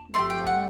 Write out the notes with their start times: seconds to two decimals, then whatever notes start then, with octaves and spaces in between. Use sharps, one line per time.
0.14 A3 D4 C6
0.18 G4
0.30 G5
0.47 F#5